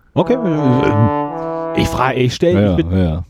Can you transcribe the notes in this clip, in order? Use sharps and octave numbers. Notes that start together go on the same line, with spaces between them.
E3
D3
E3